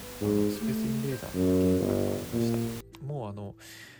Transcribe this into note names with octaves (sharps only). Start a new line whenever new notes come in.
G#2
A3
F#2
G1
A#2